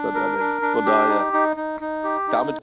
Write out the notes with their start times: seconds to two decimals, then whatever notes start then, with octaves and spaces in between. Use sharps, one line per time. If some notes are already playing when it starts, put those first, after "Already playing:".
Already playing: D4
0.14 A#4
0.39 D4
0.62 D4
0.85 G4
1.09 D#4
1.33 D#4
1.56 D#4
1.81 D#4
2.04 G4
2.28 D#4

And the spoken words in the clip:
da dran hängt. Von daher, damit